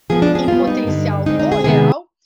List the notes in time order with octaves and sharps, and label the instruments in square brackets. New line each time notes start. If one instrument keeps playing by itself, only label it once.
[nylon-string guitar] G#2 F3 B3 G#4
D4
G#4
G#2 G3 B3 F4
D#4
G2 D3 G3
D3 G#3 C4 D#4
D#4
G#4
C3 D#3 G#3 B3 G#4